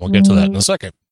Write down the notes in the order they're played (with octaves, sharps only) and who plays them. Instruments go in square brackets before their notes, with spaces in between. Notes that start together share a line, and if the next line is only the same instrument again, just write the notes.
[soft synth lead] G3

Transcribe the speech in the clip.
We'll get to that in a second.